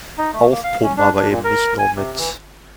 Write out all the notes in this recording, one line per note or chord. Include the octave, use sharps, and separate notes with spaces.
D#4
A3
A#3
F5
C#4
D4
D4
A#2
A#4
G#5
C3
E3